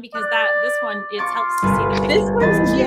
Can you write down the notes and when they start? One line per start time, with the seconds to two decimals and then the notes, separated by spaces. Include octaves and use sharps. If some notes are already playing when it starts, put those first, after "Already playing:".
0.15 D5 F#6
1.19 F4 C#6 D6 A6
1.62 G1 C2 B4
2.40 E2 D#5 B5 A6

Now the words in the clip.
Because that this one it helps to see the picture. This one's Ooh, cute.